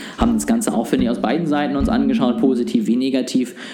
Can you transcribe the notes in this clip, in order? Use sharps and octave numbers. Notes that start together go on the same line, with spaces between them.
D4
G3
A3 A#3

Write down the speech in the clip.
haben das Ganze auch, finde ich, aus beiden Seiten uns angeschaut, positiv wie negativ.